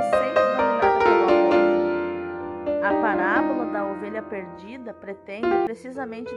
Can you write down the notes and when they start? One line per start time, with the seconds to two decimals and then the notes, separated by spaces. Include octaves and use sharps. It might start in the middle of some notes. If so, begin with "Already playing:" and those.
Already playing: D5 F5
0.13 C5 D#5
0.36 C5 D#5
0.59 A#4 D5
0.82 G4 A#4
1.00 A#4
1.05 F4 A4
1.28 D4 F4
1.51 D4 F4
2.66 D4
2.90 D#4 G4
3.13 D4 F4
3.36 D#4
5.43 F4
5.51 G4